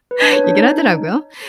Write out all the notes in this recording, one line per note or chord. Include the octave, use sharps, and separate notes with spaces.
B4
D4
C#5
D4
D#4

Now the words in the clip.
얘기를 하더라고요.